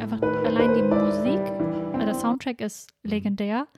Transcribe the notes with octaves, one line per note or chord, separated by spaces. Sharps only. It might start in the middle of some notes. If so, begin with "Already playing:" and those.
Already playing: A2
D#3 B4
C5
D#3 B4
C5
E4 D5
G3
E3
C4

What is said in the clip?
Einfach allein die Musik, äh, der Soundtrack ist legendär.